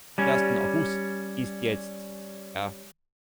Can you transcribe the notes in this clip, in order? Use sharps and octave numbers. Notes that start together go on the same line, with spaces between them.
G3 C#4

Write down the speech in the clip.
1. August ist jetzt ja,